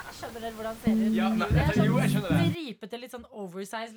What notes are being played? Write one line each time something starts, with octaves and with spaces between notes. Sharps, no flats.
A3
A1 D#2 D3 D#3
D3 F#3 G3 B3
A2 D#3 F3 D4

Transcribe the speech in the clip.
skjønner dere hvordan det ser ut. Ja, nei, det er jo, jeg skjønner sånn det. stripete, litt sånn oversize.